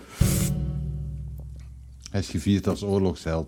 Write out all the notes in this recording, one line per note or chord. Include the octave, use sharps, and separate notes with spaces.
C2 A2 D3 F#3